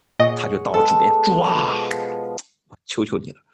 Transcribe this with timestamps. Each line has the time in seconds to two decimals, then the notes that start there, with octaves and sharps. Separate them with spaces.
0.19 A#2 G#4 C#5 D#5 F#5 D#6
0.74 G#3 B3 A4
1.54 B2 F3 G#3